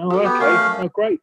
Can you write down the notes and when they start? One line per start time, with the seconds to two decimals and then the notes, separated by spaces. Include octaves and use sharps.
0.10 F#4 A4
0.24 B3 G4
0.40 A3 C#4 A#4 F5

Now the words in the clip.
Oh, okay, oh, great.